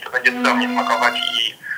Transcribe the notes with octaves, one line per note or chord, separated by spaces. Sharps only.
B3
F5